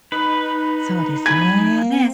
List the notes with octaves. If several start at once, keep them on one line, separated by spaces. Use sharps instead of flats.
D#4 B4
G#5 B5 G#6